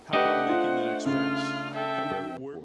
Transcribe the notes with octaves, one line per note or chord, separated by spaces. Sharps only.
A3 D4 G4 B4 D#5 F#5
F4 C5
C#3 F4 F6
A4 E5 G5